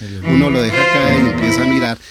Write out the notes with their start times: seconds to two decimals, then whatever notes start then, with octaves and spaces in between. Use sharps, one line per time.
0.22 E3
0.70 F4 C5
1.04 E2 A#2
1.40 E4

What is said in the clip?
uno lo deja acá y empieza a mirar.